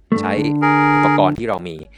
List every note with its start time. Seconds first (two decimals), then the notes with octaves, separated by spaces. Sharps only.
0.12 G2 A3
0.36 D3
0.62 G#4 A#4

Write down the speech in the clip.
ใช้อุปกรณ์ที่เรามี